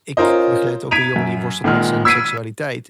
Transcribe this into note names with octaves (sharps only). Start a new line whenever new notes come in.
C#4 F4 A#4 C5 D#5
G#6 B6 D7 D#7 F7
F#2
G#1 A#2 D#3 G#3 F6
E6 G#6 B6 C7 D7 D#7